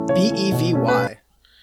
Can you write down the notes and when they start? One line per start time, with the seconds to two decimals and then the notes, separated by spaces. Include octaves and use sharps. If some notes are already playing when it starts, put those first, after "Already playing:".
Already playing: E3 A3 C#4
0.09 C#3 C#5
0.30 E3 A3 C#4
0.52 B2
0.73 A3 C#4
0.88 B4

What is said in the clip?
B e v y.